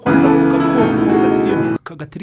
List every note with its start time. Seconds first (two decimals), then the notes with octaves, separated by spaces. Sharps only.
0.06 C#2 C#3 E3 B3 B4
0.24 A4
0.60 E4
0.78 C#2 B2 A3 D#4
0.96 E4
1.09 F#4
1.13 G#4
1.31 D#5
1.49 B1 A2 E3 B4